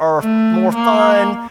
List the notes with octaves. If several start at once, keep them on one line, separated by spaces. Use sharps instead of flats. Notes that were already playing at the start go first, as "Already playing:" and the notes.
A3
A#3